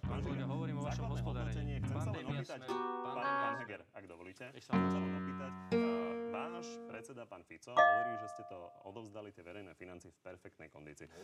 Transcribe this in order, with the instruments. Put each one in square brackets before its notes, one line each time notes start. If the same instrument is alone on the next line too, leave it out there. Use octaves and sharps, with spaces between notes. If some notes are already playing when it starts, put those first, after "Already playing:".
[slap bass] C2 F#2
C3 F#3 C#4
B1
G2 B2 D3 C#4
C#3 A#3
[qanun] B3 F#4 G4 [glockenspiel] A#5 D6
[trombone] C#4 [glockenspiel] G6 G#6
[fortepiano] F#2
[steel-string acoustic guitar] A#3
[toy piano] D#5 F5 D6